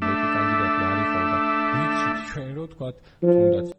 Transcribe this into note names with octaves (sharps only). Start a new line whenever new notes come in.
A3 D4 E5
F3